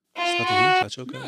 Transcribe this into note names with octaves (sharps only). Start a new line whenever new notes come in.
F4
F#4